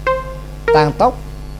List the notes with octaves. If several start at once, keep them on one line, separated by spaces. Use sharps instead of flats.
C5
A#4